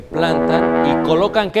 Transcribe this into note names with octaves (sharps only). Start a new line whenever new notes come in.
E2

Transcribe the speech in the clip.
plantan y colocan qué,